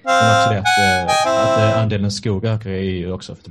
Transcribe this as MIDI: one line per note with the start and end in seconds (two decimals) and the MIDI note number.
0.07 0.49 60
0.07 0.49 77
0.65 1.00 78
0.65 1.00 80
1.08 1.22 75
1.08 1.22 79
1.08 1.22 80
1.25 1.80 60
1.25 1.80 64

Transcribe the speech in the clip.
Men också det att, eh, att eh, andelen skog ökar i EU också för det